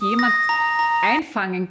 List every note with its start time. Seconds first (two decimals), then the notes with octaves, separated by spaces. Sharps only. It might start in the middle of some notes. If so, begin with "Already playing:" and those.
Already playing: D#6
0.19 A#6
0.49 A#5
0.79 A#5